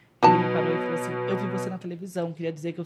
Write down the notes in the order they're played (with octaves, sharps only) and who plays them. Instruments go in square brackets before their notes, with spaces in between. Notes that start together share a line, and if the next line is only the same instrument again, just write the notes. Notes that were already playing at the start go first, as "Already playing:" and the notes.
[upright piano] B2 F#3 [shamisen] D#4 F#4 A5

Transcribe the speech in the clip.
ele me parou e falou assim: Eu vi você na televisão, queria dizer que eu